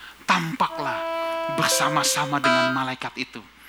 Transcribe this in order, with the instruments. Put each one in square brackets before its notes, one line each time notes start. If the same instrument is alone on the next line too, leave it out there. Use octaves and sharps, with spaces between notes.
[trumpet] E4
[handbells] C5
[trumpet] E4 [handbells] D#6 F6 G6